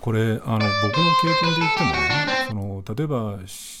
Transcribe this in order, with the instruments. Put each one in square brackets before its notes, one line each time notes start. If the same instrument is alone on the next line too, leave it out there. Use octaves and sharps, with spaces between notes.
[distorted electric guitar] D5
C5
C5
B4
A4
G4
F#4
D4
C4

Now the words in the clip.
これあの僕の経験で言ってもねその例えば